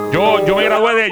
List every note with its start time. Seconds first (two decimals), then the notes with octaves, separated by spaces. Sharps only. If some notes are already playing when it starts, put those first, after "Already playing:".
Already playing: G#2 G#4
0.25 G3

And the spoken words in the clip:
Yo, yo me gradué de.